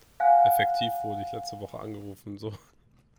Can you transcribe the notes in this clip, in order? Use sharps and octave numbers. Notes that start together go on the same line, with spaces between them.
F5 F#5 G#5 F#6